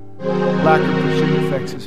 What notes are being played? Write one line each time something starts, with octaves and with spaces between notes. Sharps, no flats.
D#3 F#3 C4 G#4 C5
F#4 A#4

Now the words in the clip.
lack of pursuit affects his